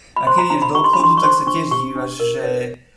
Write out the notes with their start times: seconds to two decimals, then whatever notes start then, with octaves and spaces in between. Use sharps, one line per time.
0.16 B5
0.27 C5 C6
0.38 A#5
0.50 D4 A#5
0.62 B5
0.75 G4 C#6
0.84 C6
0.93 B5
0.99 D4 C6
1.17 C#6
1.23 C5 C6
1.47 D4 C#6
1.71 G4 C#6
1.95 D4
2.20 A#4
2.44 C#5